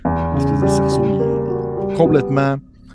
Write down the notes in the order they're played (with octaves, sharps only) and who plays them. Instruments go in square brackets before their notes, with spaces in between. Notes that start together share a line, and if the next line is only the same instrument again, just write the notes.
[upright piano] E2
C#3
G3
G3
A#3
F#4
G3
B3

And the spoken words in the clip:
l'espèce de cerceau. Il, il- complètement.